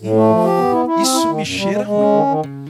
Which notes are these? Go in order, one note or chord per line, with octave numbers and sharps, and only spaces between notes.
A2
A3
F3
G4
B3
E4
E4
C4
E4
D#3
F#2
G3
G#3
G#3
C#4
D#3
D#3